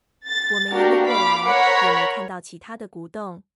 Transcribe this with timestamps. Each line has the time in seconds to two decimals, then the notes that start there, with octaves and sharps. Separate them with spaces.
0.25 A6
0.72 A#3 D4 F#4 G4 A#4
1.03 F5 B5 D6
1.45 A#4 C5 C#5 F#5 B5